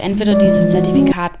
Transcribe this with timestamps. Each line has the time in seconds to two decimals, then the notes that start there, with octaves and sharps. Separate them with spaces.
0.13 G#3
0.31 D5
0.45 F3
0.57 E3
0.74 F#4
0.95 C#4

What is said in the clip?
entweder dieses Zertifikat